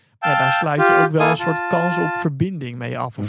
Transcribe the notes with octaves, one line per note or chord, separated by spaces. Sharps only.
F5 G5 A5 E6 G6
F4 G4
A#3 E4 A4 F5 G#5 D#6
F4 A5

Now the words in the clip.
Maar ja, daar sluit je ook wel een soort kans op verbinding mee af of